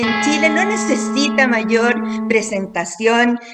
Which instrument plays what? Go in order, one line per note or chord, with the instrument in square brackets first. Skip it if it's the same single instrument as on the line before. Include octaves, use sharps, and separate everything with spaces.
[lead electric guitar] A3 G#4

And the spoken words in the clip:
en Chile no necesita mayor presentación.